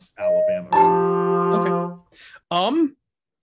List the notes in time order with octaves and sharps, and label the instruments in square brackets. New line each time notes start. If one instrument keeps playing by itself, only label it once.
[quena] D#5
[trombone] F3 [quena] G4 [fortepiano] A5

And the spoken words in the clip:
Alabama or something like that. Okay. Um